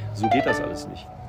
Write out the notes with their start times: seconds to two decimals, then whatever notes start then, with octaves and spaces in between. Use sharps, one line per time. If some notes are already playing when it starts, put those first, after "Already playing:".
0.23 G5
0.31 F5
0.39 E5
0.48 D4 A4 D5